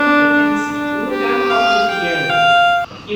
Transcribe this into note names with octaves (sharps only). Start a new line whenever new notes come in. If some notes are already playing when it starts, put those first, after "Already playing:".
Already playing: D4
D4
D4
G4
F5
G5
F5